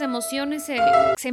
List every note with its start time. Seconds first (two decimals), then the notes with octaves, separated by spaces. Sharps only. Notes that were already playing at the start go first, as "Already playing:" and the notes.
Already playing: E5
0.78 F5
0.93 E5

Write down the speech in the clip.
emociones se, se